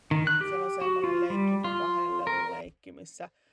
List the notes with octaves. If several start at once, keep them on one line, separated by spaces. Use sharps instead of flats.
D#3
F#6
G4
F#4
F4
G3
F4
A#4